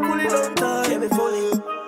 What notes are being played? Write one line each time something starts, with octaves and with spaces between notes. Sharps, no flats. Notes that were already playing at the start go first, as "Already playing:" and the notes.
Already playing: G#3 D4
A4
F4
D4